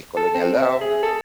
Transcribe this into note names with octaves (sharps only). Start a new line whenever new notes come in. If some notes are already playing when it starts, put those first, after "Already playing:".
A4
C4
E5
G#4
A4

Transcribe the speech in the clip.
es Colonia Aldao,